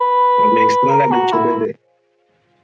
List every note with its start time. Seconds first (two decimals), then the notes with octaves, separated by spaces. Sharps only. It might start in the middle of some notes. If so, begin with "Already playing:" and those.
Already playing: B4
0.90 A#4
1.12 F#4
1.32 E4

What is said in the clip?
administrarea de CBD